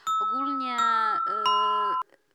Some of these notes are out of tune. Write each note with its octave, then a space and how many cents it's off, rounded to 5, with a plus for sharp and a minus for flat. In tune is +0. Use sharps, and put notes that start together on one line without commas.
E6 -25
E6 +30
C6 -45